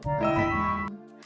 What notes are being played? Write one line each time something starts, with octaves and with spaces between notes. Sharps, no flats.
B1 D3 D5 F5 A#5
E4 D#5 G5 E6
A1 G2 A#3 B5 B6
E2 E3 C#6